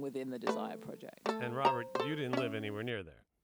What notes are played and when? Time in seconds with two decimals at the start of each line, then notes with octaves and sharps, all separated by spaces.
0.47 A3 B4
1.26 A3 A4
1.65 C5 A#5
1.95 A4 C5
2.33 C#4 E5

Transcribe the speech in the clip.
within the Desire Project. And Robert, you didn't live anywhere near there.